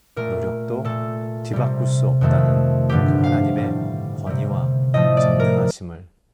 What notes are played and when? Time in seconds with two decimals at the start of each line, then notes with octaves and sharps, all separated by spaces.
0.16 A#2 A3 A#4
0.85 A#2 A3 A4
1.53 C3 G3
2.21 F2 D#3 A3
2.89 G2 D3 F3 A3 G4
3.24 F5
3.58 A2 G3
4.27 C3 G3
4.94 A2 F3 A3 D#5
5.17 D5
5.40 A#4